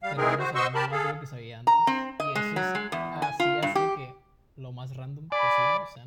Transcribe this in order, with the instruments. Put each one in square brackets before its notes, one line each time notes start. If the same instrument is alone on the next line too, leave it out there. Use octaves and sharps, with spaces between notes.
[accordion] G3 F5
E3 G#3 C4 D#4 G#4 A#4
F#4 C5
F#4 C5 D#5 C6 C#6 E6
G4 A#4 A5 B5
G#4 A4 F5
[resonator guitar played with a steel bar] A#5
C4
D#5
G#3
F#3
G#3
E2
G#5
F4
G2
G4
[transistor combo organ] D5 [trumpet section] G#5 B5